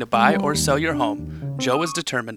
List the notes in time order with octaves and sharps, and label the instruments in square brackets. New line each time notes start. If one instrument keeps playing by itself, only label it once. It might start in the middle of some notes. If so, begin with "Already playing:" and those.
[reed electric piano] G#3
G3
D#2
E2
D4
D#2
C#3
C4
D#6
C#6